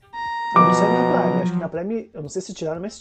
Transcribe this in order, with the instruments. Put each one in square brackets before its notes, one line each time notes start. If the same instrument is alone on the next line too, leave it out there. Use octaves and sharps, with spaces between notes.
[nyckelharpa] A#5
[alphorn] B2 [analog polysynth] F3 F#3 [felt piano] D6